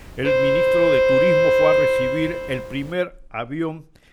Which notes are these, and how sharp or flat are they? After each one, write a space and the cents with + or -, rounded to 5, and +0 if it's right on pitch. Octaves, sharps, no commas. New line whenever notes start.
E4 +0 C5 +0